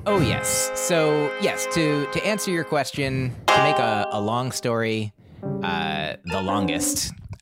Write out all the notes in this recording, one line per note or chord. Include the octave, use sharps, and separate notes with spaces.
G#3 C4 C5
G#3 C4 G4
C#3 G3
A#4 A5 F6 D#7
B3 C#4 D4 C5